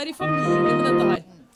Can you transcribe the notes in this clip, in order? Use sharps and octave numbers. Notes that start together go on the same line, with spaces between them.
D#3 D#5
G3 A#3 F4 C5
D#3 D#5
G3 A#3 F4 C5